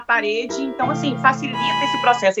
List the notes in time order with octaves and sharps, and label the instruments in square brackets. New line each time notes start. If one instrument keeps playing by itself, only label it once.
[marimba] D4 E5
[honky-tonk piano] E4 G4 A#4
[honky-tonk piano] A2 F5 G5 [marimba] C3 E3 A3
[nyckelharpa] G#5 B5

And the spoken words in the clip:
parede. Então, assim, facilita esse processo.